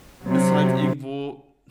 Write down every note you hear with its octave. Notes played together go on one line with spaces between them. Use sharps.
C3 F#3